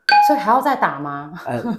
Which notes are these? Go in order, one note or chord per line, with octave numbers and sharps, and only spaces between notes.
G#5 G6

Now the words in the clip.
所以还要再打吗？呃，